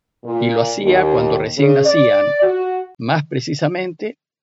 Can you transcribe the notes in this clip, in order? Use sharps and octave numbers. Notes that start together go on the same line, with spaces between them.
A#2
D#2
C#3
D5
F#4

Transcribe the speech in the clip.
y lo hacía cuando recién nacían, más precisamente